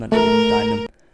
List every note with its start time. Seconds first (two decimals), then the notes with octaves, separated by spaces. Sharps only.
0.12 A3 A#4